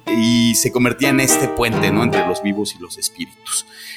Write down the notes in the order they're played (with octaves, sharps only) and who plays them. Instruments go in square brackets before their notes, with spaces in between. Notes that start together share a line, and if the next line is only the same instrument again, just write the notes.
[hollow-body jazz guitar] E4
D#4 E4 D#5
D#4 G4 A#4 E5
G2 D#3 F3 G#3
G4 D#5 E5 F#5 G#5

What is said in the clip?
Y se convertía en este puente, ¿no? Entre los vivos y los espíritus.